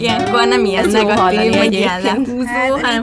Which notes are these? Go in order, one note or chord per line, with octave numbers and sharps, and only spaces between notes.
F#4
F#4
G4
F#4
D4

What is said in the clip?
ilyenkor, nem ilyen Ez negatív, vagy ilyen lehúzó, hát, hanem...